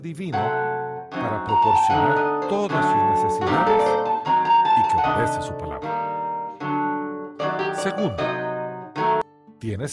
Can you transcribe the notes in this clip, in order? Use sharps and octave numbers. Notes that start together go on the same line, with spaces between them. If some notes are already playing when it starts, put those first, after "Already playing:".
C3 F#3 A3 C4 F#5
F#2 F#3 C4 D#4
A#5
A5
G5
D3 A3 D#4 F#5
D#5
C5
F#2 D3 F#3 A3
F#4
A#2 G3 C4 D#4 G4
A4
D5
C5
A5
D#3 F#3 C4 A#5
A#5
A5
A5
F#5
C3 D#3 A3 D4 D#5
D#3 G3 A#3
G2 D3 F#3
F#2 D#3 F#3 D5
G4
D5
D5
C3 F#3 C4 D#4 D#5
D#3 F#3 A3